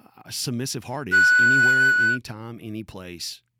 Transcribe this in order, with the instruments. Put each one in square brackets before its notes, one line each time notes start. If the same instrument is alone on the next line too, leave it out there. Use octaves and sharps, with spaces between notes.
[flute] F#6